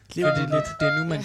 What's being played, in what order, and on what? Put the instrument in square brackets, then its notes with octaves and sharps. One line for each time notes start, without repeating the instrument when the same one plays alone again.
[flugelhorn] D#5 [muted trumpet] F5
[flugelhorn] D#5 [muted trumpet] E5
[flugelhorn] D#5 [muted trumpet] F5